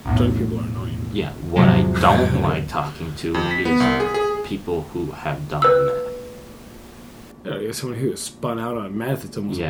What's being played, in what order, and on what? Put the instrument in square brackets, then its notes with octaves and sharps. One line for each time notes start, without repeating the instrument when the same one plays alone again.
[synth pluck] B1 E2 A2
E2 G#2 C3 F3 F#3 G#3
[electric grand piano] F2
B6
B3
C2
G#4
G#4
[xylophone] B4 E6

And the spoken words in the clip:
Drunk people are annoying. yeah, what I don't like talking to is people who have done meth. Oh, yeah, you're someone who is spun out on meth, it's almost Yeah.